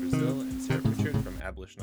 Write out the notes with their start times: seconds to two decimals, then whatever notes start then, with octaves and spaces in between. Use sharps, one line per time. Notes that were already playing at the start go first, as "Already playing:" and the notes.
Already playing: C4
0.12 C3 D#3
0.70 C3 D#3
0.84 A2 C#3
0.98 G#2 C3
1.14 A2 C#3